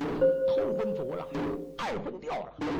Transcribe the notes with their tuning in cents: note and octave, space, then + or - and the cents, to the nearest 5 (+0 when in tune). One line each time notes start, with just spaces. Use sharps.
C5 +20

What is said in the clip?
头昏走了，二魂掉了，